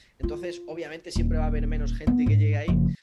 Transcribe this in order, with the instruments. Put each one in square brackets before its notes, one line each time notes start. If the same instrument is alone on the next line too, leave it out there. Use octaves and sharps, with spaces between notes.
[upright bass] F4
D#1
B3
G#2
F#1 F3